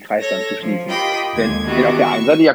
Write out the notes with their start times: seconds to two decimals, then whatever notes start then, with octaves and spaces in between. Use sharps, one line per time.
0.19 A4 C#5 A#6
0.60 F3
0.89 F4 G4 A#4 D#5 G5 B5
1.34 D#2 D3 G#3 G#6
1.64 D#3 E3 B3 F#4 G4 A4
1.98 C#6 E6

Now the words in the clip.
Kreis dann zu schließen. Wenn, denn auf der einen Seite, ja